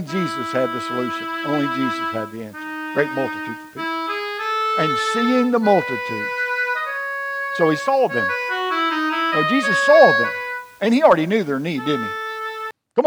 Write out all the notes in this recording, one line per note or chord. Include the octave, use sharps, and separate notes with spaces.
E4
D#4
E4
G#4
A4
B4
D#5
C#5
C#5
B4
F#4
E4
D#4
E4
D#5
C#5
C#5
B4
A4